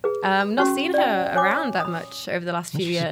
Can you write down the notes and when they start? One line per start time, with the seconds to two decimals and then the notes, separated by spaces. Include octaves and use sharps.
0.04 G#4 B4
0.40 B5
0.58 C#4 F#4 C#6
0.94 D5 G5
1.36 C#5 G#5 D6
1.80 B5 D#6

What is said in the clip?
Um, not seen her around that much over the last few She's years.